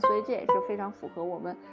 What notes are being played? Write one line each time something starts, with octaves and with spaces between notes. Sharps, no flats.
C5 C6
B4 B5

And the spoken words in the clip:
所以这也是非常符合我们